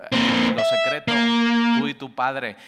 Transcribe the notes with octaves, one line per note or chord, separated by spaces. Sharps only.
A#3 C4
E5
A#3